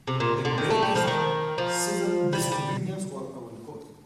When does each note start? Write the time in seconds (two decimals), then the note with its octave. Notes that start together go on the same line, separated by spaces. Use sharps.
0.07 C3
0.20 A#2
0.45 D3
0.58 D#3
0.70 A3
0.82 G3
0.95 F3
1.07 D#3
1.58 F3
2.33 G3
2.52 G3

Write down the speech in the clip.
the greatest civil disobedience or I will quote,